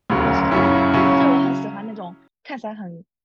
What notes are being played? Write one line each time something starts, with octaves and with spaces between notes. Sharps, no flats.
E1 D2 C#3 F#3
F#2 C#3 F#3 C#4 E4
C#3 F#3 C#4 E4